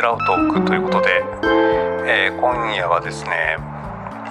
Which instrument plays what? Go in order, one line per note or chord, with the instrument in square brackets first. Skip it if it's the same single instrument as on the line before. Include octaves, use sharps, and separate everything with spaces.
[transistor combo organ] E6
D#4
F#3
C5
[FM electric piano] E4 G6 [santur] A4 C5 G#5